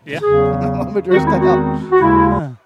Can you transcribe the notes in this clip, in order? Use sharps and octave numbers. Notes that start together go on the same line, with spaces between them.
E2 C#3 F#3 C#4 G#4
E2 D#3 G#3 C4 F#4
E4
F#4
F#4
D#2 C#3 G#3 E4